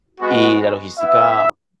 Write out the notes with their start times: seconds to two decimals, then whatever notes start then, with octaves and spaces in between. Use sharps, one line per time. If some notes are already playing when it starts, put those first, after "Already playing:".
0.19 G#3 B3 F#4
0.98 B3 E4 E5